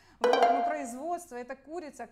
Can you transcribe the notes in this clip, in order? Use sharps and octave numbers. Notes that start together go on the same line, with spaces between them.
B4
G5
F5